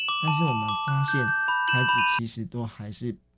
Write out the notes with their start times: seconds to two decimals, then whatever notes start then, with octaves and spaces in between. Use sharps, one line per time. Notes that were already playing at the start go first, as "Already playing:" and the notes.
Already playing: E7 F#7
0.08 D6
0.28 A5
0.48 A5
0.68 D6
0.88 F#6
1.08 G6
1.28 G6
1.48 B5
1.68 G6 E7 F#7
1.89 B5
1.98 D#7 F7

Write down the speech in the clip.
但是我们发现，孩子其实都还是